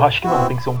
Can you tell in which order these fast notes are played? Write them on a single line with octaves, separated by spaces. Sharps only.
F#4 E4 C4 B3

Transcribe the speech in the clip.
acho que não, tem que ser um